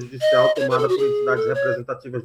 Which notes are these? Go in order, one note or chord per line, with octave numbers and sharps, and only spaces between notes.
D#5
D#5
C#5
B4
A4
F#4
G#4
A4
C#5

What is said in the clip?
judicial tomada por entidades representativas